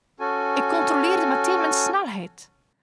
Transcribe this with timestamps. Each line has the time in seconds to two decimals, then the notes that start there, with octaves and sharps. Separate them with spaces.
0.20 C#4 F#4 A4 G#5